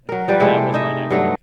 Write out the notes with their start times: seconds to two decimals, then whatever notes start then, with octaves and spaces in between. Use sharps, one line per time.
0.09 F#3 A#4
0.28 F3 G3 B4 D5
0.40 C3 G#3 A3 E4
0.74 D#4 D#5 E5
1.10 G2 F#3 A3